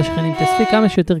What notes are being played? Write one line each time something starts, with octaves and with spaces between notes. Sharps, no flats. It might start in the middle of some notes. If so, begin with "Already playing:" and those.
Already playing: E4
F#4